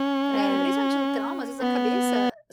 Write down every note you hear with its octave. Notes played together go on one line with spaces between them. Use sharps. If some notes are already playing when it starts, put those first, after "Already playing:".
Already playing: C#4
B3